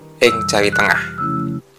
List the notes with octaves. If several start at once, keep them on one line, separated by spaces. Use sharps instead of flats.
F2 C3 E3 G3 E6
F#6
F6
C#3 F3 A3 C#4 E4 E6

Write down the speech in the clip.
ing Jawi Tengah.